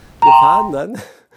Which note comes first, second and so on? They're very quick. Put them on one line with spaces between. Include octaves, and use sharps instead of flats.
A#5 G5 C6